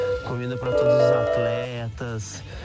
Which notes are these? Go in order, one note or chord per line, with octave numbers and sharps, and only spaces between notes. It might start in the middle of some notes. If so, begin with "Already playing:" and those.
Already playing: B4
B4
D4 A4 D5
D5
B4 E5
D5
B4 E5